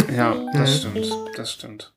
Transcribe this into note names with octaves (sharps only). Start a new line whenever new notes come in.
D#4
B3
G5
C4
G2
A3
A4
G#6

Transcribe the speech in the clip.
Ja, das stimmt. Das stimmt.